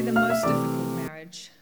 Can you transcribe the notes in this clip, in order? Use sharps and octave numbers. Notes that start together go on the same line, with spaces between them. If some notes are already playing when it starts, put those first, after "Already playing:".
Already playing: B2 A3
F5 F6
E5 E6
C3 E3 A3 D5 D6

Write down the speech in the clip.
the most difficult marriage,